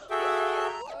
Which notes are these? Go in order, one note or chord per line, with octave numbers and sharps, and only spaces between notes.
F#4 G#4 A4 E5 G5